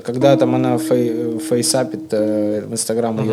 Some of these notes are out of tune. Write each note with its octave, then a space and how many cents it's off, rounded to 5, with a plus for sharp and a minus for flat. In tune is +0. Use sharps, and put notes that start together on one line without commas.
D#4 +30
D#4 +5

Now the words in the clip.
Когда там она фей, фейсапит э, в Инстаграм, uh-huh.